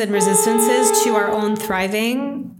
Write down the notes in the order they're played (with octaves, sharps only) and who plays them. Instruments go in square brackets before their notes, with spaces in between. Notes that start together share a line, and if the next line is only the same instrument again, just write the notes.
[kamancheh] G#4 A4